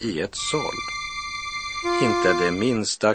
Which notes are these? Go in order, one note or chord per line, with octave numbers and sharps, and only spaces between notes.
D6 C7
F4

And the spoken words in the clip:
i ett såll. Inte det minsta